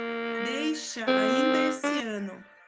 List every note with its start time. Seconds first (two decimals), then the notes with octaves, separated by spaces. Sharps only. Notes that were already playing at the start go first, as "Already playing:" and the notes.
Already playing: A#3
1.07 C4
1.83 D4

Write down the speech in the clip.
Deixa ainda esse ano.